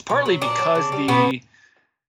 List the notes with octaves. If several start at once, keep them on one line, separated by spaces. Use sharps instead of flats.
B2
F#3
A#2 D4
F#3
C#3
G3
B2 B3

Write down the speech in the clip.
partly because the